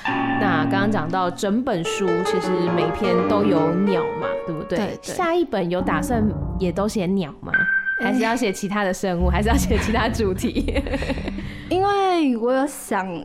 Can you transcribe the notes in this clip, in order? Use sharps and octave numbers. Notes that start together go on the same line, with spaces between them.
A#2 C#4 G5 A5
A4
A4
G#4
F#3
A#2
G#4
A#3
G2
D3
A4
A#4
C#5
F#1 F#3 C#4 D4
G#1 D2 G2 D#3
F#2 D3
F1 A#1 F3
G6
C#2
F#3
E2
A#1
E2
D#1
D#2
G3
D3
D1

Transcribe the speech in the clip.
那刚刚讲到整本书，其实每一篇都有鸟嘛，对不对？对对，下一本有打算也都写鸟吗？还是要写其他的生物？欸、还是要写其他主题？因为我有想，